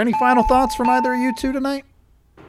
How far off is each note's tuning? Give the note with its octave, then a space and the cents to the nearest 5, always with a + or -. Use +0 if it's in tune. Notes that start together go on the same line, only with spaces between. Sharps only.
A5 -25
A5 +30